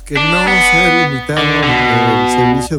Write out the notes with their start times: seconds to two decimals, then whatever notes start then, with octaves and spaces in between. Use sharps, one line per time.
0.17 D4
0.48 B3
1.38 D3
1.63 D3
1.68 B2